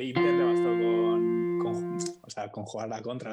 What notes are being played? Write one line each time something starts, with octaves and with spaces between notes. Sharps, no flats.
F3 F4